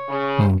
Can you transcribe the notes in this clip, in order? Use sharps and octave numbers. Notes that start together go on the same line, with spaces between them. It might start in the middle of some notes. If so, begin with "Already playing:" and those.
Already playing: C#5
C#3
C5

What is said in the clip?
うん。